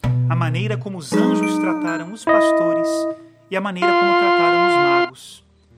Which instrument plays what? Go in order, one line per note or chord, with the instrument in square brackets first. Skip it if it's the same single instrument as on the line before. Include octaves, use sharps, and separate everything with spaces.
[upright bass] B2
[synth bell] F#3 G#3 G#4 [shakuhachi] D#4
[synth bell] D7
G6
[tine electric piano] E4 D#5
[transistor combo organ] F4 C6